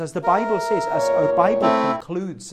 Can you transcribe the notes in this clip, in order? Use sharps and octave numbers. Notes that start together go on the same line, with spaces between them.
A#4 E5
E2 A#2 C#5
A3 C4 E4